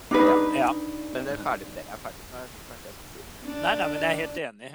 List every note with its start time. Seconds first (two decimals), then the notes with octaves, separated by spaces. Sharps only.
0.11 D4 D#4 B4
3.45 D4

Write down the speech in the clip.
Ja. Men jeg er ferdig med det. Jeg er ferdig. Nå har jeg fått sagt det jeg skal si. Nei, nei, men jeg er helt enig.